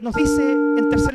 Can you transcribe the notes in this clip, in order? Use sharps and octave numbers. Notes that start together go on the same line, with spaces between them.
D4 A#4